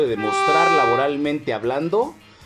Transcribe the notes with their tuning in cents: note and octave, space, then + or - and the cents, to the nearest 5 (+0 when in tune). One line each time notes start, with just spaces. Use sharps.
G4 -5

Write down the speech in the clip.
de demostrar laboralmente hablando